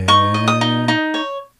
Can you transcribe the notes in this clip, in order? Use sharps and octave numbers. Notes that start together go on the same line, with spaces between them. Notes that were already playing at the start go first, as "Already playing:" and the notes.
D#4 C#6
D#5
D#6
D#4
D#4
C#5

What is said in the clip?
え。